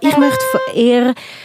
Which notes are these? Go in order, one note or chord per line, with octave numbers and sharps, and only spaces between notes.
D#4
D4
C5